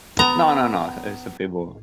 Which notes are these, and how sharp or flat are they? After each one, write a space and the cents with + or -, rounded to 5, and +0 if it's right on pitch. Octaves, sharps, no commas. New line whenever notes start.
B3 +25 A#5 +0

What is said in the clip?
No, no, no, eh, sapevo.